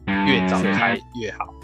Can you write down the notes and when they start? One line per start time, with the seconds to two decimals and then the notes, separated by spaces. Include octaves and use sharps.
0.08 G2
0.36 F#2
0.63 G2
0.77 A#2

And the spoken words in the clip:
越早开越好。